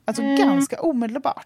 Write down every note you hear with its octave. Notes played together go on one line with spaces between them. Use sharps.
C#4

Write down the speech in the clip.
Alltså ganska omedelbart.